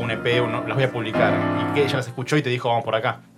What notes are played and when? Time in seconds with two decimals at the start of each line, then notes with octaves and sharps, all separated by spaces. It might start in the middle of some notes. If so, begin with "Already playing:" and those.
Already playing: F2 C#3 F#3 A#3 D#4 F4
0.32 D4 E4
1.14 G#2 E3 G#3 C4 D#4 F4
1.27 D4 E4
1.41 D4
1.55 D4